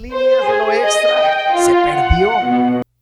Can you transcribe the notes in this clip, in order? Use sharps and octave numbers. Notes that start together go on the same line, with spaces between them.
C5
G#4
D#5
G5
F4
F#5
B2